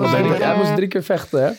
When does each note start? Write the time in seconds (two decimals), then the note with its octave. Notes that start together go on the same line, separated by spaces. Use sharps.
0.05 E4
0.14 G3
0.23 E3
0.32 F#3
0.41 G#3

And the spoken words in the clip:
moest, bent. drie, hij moest drie keer vechten, hè?